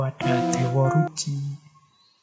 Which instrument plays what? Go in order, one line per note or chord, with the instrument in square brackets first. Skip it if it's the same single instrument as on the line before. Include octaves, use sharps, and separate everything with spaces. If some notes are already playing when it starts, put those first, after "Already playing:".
[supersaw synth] F3 B3 E4 [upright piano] F4
[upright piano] F4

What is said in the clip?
ada Dewa Ruci.